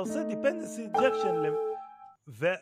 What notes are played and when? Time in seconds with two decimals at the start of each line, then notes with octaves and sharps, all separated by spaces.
0.05 A3 D#4
0.94 A4 G5 G#5 E6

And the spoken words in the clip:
עושה dependency injection, ל- ו-